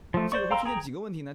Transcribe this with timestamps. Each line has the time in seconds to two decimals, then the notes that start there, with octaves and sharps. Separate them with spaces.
0.14 F3 A3
0.32 C5 D5 C#6
0.51 F5 G5 A#5 C6 E6
0.65 G#4 G5 G#5 A#5